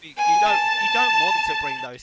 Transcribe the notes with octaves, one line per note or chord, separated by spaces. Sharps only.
G#5
A5